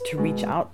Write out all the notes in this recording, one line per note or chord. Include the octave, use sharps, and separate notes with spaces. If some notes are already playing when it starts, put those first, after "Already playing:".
Already playing: B4
B2 G#3